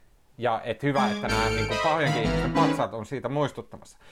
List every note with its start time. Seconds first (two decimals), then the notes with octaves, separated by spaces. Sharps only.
0.94 G#3 D6 G#6
1.27 G#1 A4 F6 G6 C#7 D7
1.69 C5 D#5 E5 B5 D#6
2.05 D3 D#3 F5 B5
2.22 G#1 E3 B3 A#5 F6
2.54 D#3 G#3 C4 C#4 B4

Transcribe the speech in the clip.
Ja et hyvä, että nämä niin kuin pahojenkin ihmisten patsaat on siitä muistuttamassa.